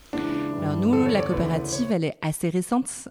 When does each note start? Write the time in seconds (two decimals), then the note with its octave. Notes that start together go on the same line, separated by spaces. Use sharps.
0.13 C#2 C#3 E3 D4
0.53 E3
0.58 G2
0.92 E2 D3 A4
1.06 C#5
1.19 D5
1.33 D2 C#3 E3 B4
1.72 C#5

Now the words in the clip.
Alors nous, la coopérative, elle est assez récente.